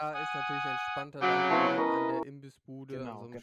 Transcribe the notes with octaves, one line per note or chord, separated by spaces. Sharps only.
F#5 G#5 D#6
C#3 F#3 D6 G6
B3 C4 E4 C#5 F5 A5
C#4 A#4 B4 D#5